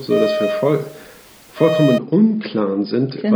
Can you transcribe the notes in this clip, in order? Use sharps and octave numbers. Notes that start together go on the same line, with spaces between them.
D#5
D#5